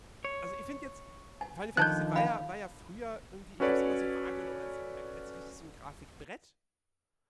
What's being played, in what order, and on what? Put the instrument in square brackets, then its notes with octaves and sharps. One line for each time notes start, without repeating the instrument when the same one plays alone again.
[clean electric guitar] C#5
[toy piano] G#5
[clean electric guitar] D3 D#3 F3 [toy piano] D#5 A5 [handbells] F#6 G6
[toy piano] D4 F5 B5
[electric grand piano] C#4 F#4 A4 B4 C#5 D5